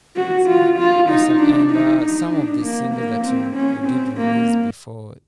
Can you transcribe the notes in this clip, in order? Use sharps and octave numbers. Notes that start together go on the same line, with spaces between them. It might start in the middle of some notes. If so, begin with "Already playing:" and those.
F#4
F4
F4
D#4
D4
D#4
D#4
D4
A#3
A#3
C4
C#4
C4
A#3